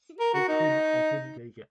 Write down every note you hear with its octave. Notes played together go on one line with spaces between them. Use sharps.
A#4
F#4
D#4